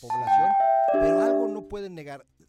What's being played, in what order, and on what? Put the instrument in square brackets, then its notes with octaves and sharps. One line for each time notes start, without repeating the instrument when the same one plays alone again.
[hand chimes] A5
G5
G5
E5
D5
D4 G4 E5